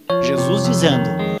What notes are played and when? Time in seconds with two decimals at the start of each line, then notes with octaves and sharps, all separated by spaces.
0.10 F3 C#5
0.38 C3
0.65 F2
0.92 D#3
1.19 G#3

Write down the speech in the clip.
Jesus dizendo,